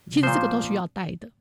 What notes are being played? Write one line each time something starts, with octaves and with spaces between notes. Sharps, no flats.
A#2 F3 C5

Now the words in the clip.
其实这个都需要带的。